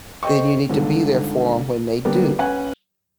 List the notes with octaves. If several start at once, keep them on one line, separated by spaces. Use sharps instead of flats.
A4 C5 D#5 G5 C#6
G1 C#2 D3 D#3
D3 G3 A#3 B3 D4
C#4 B4 F#5 G#5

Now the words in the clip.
then you need to be there for them when they do.